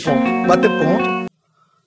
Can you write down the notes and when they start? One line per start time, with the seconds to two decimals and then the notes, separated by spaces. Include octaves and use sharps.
0.07 A#3 C4
0.26 F#3 F#4
0.44 F#3 C4
0.63 C5
0.82 C4
0.99 F#4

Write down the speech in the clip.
Bater ponto. Bater ponto.